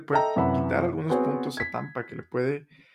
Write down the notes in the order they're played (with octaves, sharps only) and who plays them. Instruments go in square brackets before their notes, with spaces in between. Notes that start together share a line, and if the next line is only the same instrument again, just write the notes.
[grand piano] A4 D#5 E5 G5 A#5
F#2 C3 E3 E5 F#5 B5
B3 C4 F#4 G#4 B4 C#5
G#6 B6